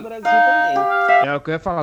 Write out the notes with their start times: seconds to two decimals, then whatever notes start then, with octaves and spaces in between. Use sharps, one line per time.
0.25 D#4 F5
0.76 G4
0.90 F5
1.08 E5 F5